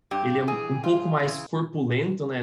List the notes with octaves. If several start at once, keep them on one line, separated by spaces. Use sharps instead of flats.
G2 G4
E3 G#4
F2 F4
C#3 E3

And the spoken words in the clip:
ele é um pouco mais corpulento, né?